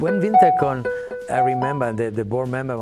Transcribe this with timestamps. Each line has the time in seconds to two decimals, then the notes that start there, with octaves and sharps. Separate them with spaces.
0.08 B4
0.34 F#5
0.60 B5
0.85 B4
1.11 B4
1.37 F#5
1.62 B5